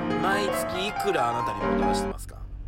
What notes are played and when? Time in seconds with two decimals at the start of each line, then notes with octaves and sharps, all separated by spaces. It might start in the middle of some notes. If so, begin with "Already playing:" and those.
Already playing: A#1 G#2 F3 A#3
0.10 G#4
0.32 C5
0.48 C#5
0.53 E5
0.75 F5
0.89 F5
0.96 G5
1.18 G#5
1.32 A#5
1.39 C6
1.61 G2 G3 A#3 C#4 C6
1.82 G#5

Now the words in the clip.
毎月いくらあなたにもたらしてますか？